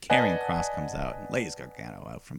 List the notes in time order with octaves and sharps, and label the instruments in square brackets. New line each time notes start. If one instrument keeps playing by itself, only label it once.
[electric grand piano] B4 D5 D#5 F#5 G#5 A5